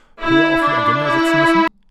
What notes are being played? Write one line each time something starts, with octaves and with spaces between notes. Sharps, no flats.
E4
D4
E4